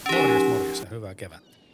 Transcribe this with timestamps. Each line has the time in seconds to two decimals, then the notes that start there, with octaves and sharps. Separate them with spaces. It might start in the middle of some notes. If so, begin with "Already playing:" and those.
0.06 C#4
0.09 G4
0.12 D#4
0.16 F3